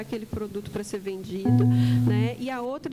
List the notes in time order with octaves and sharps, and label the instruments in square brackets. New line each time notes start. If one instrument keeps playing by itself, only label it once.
[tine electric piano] A#2 B3